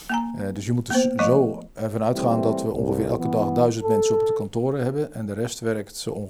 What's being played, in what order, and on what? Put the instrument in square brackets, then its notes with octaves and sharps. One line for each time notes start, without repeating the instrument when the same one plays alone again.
[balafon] A#3 G#5 A#5
A#3 B3 C5
F3 A3 D#5 C#6
[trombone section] A#2 E3 G3 A3 C4 E4
C2
E3 B3
A4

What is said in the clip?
Uh, dus je moet dus zo ervan uitgaan dat we ongeveer elke dag duizend mensen op de kantoren hebben en de rest werkt